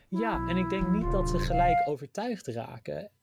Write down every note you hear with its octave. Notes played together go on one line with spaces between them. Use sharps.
E4
B1
C#2 F3
D1 C3 F4
F5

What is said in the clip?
Ja, en ik denk niet dat ze gelijk overtuigd raken.